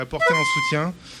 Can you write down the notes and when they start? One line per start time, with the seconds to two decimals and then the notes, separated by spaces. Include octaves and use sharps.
0.21 E5
0.27 B4
0.33 C6